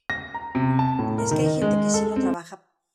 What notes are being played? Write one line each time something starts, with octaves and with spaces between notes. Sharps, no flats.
A#6
A#5
C3
A5
A2
A#4
D#3
D#5
G#3
A4
C4